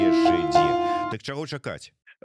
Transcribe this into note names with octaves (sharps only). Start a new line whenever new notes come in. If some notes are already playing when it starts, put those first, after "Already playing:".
Already playing: E4 F4
F4
F4